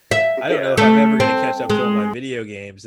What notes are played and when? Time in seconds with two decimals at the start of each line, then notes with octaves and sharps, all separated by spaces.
0.11 E5
0.77 A3
1.20 C4
1.70 G#3